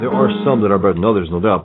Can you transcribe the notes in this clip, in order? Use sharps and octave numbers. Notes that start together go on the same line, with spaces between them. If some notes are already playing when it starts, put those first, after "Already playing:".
Already playing: F#3 A#3 D#4
G#3